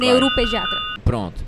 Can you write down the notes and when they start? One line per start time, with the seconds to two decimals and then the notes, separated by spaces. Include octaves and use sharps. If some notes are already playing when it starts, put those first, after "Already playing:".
0.01 D#6 F7
0.22 F#6
0.44 F#6
0.65 F#6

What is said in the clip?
Neuropediatra. Pronto.